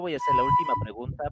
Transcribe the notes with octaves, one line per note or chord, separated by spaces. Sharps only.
B5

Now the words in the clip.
Voy a hacer la última pregunta